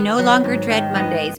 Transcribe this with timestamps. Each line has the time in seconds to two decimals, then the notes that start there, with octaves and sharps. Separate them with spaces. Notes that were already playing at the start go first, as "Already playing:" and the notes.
Already playing: D#3 B3
0.19 F#3
0.44 G#2
0.70 D#3
0.96 B3 D#5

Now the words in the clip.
no longer dread Mondays,